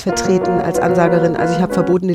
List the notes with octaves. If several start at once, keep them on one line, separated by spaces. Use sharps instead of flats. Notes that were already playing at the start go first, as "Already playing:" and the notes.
A#3 F4
F#3
A#3 F4
F#3
B3 F4 B4
F#3
A#3 F4 B4
A#3
F4 B4
G#3
C#4 F#4 B4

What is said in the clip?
vertreten als Ansagerin. Also ich habe verbotene